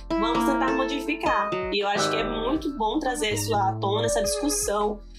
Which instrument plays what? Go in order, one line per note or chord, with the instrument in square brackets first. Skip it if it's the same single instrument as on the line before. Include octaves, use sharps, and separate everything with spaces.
[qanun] E4
A#3
A4
D#5
F#3
[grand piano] G#1 D#3 G4 D5 E6 F#6
[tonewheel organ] D4
G#2 A#5
A2
[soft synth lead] D5
[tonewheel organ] G#4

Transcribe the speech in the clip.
vamos tentar modificar. E eu acho que é muito bom trazer isso à tona, essa discussão,